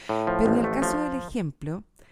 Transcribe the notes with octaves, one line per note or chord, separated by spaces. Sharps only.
A2
F3
A1
A3
F3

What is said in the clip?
Pero en el caso del ejemplo,